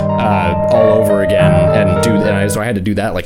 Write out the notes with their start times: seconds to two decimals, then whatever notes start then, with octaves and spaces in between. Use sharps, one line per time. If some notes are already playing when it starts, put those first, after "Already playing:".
Already playing: G2 D#3 G3 C6
0.09 A#5
0.31 A5
0.52 D#5
0.74 C#5
0.81 D5
1.10 D#5
1.38 G2 D#3 G3 A4
1.67 A4
1.88 A4
1.96 A#4
2.24 B4